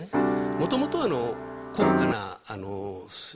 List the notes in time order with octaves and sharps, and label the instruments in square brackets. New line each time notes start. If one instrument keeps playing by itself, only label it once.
[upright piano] D2 C3 G3 D4 F#4
F#2 D#3 F#3 C4 G4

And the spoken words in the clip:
でねもともとあの高価なあの